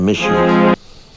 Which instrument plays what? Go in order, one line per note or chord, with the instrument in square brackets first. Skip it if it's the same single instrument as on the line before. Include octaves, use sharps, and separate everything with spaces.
[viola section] F3 G#3 C4 G#4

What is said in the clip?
miss you.